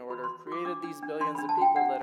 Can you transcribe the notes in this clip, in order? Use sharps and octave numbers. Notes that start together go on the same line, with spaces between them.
F#4 B5
C6
F#4
F#4 D6
D4 D6
D4
D4
D4 C6
D4 B5
A5
F#4 G5
D4 F#5